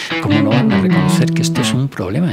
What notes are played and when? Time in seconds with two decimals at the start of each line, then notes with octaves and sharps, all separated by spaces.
0.12 E3
0.25 D4
0.32 D3
0.38 C#4
0.52 C#3 B3
0.61 A3
0.71 F#2 G3
0.81 F#3
0.91 F#2 E3
1.00 D3
1.10 E3
1.56 B2
1.63 A2